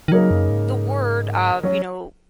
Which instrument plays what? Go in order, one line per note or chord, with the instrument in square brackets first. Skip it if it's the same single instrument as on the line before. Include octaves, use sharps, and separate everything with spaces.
[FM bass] D#3
[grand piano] C#3 A#3 D#4 A#4 [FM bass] F#3
[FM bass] F#2
G#2
[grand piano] F#3 C#4 F#4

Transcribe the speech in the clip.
the word of, you know,